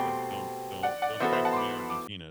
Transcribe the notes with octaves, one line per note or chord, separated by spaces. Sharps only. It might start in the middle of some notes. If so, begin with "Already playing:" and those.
Already playing: B2 A3 C4 G4 A5 B5 C6
D5 F#5
D5 F#5
D5
E3 B3 F#4 A4 C5 E5
C5 E5
F#5 A5
C6
B5 D6
D6